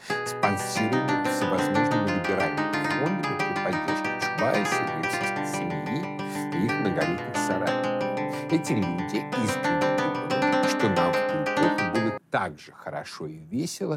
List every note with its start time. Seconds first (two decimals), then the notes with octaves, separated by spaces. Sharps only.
0.10 B2 G#4
0.26 B2
0.43 G3 G4
0.59 B2
0.75 G3 F4
0.92 B2 D#4
1.08 B2 D4
1.24 B2 C4
1.41 G#3 B3
1.58 D3 C4
1.74 D3 D4
1.91 G#3 D#4
2.07 G#3 F4
2.24 G#3 G4
2.40 D3 G4
2.57 G#3 D#4
2.73 D3 F4
2.84 D#4
2.89 G3 F4
3.06 G3
3.23 G3 G#4
3.39 G3 G4
3.56 G3 F4
3.72 G3 D#4
3.88 G3 D#4
4.04 B2 G4
4.21 B2 G4
4.38 G3 D#4
4.54 G3 F4
4.65 G#4
4.71 B2 G4
4.87 B2
5.03 G3 G4
5.13 F4
5.21 G3 G4
5.36 D3
5.53 G3
5.70 D3
5.86 D3
6.03 G3
6.19 G3
6.35 D3
6.52 D3
6.68 B2 G4
6.85 B2
7.01 G#3 F4
7.18 B2
7.34 G#3 D4
7.50 B2
7.67 G#3 C4
7.84 G#3
8.01 G3
8.17 D3
8.33 G3
8.49 G3
8.66 D3
8.82 G3
8.98 D3
9.15 D3
9.32 C3 B3
9.48 G3 C4
9.64 C3 D4
9.81 G3 C4
9.98 C3 B3
10.15 G3
10.30 G3 C4
10.42 D4
10.47 G3
10.52 C4
10.63 G#3 C4
10.79 D3 D4
10.96 D3 C4
11.13 G#3 C4
11.29 G#3
11.46 G#3 G4
11.57 D4
11.62 G#3 D#4
11.78 G#3 G4
11.94 C3 G#4